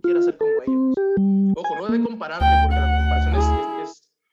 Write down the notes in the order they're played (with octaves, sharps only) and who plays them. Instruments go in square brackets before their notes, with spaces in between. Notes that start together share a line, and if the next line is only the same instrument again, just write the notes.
[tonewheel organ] F4
A4
C4
G4
G3
G#5
A#3
[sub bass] D2 [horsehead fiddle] G5
[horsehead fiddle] F#5
E4 G#4